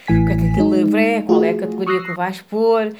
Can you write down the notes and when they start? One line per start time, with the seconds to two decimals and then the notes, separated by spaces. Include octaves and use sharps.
0.07 A1 A2 E3 G#5 B6
0.57 G#3 D#4
1.29 A3 F4 F#4 G#4
1.87 C#6 D#6 E6 F#6 A#6 C7